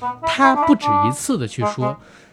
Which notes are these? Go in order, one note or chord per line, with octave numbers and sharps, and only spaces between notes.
B3
E4
E4
D4
E4
D4
G#3
G#3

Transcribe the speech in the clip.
他不止一次的去说，